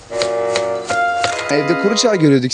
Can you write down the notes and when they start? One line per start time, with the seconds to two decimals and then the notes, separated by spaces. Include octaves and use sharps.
0.11 F#2 A#2
0.89 F5
1.31 E4 F4 G#4 B4 D#5 F5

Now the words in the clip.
Evde kuru çay görüyorduk.